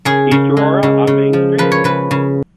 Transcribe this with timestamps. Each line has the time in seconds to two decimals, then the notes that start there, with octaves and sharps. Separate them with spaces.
0.05 C#3 G#4
0.31 C#3
0.57 G#3
0.83 C#3
1.07 C#3
1.33 F3
1.58 F3 B4
1.72 C#5
1.84 C#3 B4
2.11 C#3